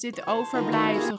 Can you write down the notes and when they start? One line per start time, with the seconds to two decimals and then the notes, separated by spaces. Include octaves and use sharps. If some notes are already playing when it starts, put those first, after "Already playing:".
0.13 C#5
0.28 C5 A5
0.54 D#3 B3 D#4 F4
0.72 F#4 C#5 D5 E5
0.94 A#3 F4 G4 G#4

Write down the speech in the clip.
dit overblijfsel